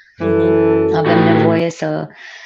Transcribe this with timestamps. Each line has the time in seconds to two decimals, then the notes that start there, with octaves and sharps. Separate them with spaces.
0.21 F#2 E3 A4
1.06 A2 D#4 F#4 G4 B4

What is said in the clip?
Uh-huh. Avem nevoie să